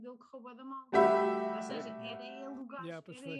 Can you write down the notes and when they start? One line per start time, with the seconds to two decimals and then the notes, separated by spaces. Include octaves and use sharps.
0.92 G3 A3 F#4 G4 E5 B5